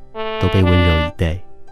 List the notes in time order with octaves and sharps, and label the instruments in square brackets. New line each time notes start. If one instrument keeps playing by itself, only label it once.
[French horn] A3
D4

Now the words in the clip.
都被温柔以待。